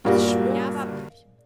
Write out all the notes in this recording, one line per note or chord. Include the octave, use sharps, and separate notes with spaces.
G2 A#2 G3 A#3 F#4